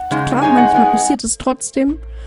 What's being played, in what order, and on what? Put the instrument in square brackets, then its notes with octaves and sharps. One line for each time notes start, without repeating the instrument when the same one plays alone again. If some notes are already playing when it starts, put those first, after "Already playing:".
Already playing: [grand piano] F#5
[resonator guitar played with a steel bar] C#3 G#3 D#4
[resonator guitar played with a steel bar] G#2 G#3 D#4 G#4 C#5 [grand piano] G#5
[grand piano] F#5
[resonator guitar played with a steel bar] G#2 G#3 B3 D#4 G#4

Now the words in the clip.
Klar, manchmal passiert es trotzdem.